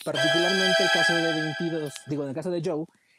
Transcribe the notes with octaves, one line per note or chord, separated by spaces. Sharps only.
E5 G5 G#5 G6 G#6